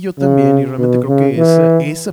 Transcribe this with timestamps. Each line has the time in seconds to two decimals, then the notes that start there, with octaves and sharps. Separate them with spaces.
0.19 C#3
0.79 B2
1.07 C#3
1.37 E3